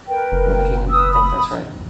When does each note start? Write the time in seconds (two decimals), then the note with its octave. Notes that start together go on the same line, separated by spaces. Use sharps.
0.08 A#4 B4 G5
0.32 F#1
0.90 B4 D#6 E6
1.12 B5 D#6